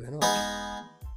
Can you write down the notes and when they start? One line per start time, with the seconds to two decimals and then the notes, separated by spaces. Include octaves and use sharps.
0.22 G#3 B3 D#4